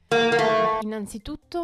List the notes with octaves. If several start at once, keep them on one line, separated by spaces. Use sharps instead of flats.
A#3
A#3
A3